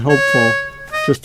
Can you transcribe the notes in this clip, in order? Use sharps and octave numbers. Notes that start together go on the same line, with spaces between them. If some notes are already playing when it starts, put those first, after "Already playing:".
C#5
D#5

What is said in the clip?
helpful, just